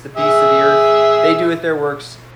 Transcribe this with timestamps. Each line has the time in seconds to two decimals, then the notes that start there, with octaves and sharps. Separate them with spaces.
0.17 G#4 E5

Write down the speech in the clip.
the beasts of the earth, they do it their works